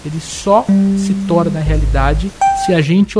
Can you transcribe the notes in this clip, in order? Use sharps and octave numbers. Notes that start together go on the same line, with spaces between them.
G3
G#1
G5